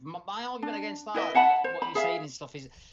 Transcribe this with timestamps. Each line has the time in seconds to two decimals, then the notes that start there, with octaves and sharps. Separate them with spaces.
0.62 D4
1.15 E4 B4 D#5 E5
1.35 E5 F#5 A5 B5
1.64 C5
1.82 B5
1.95 G#4 E5 F5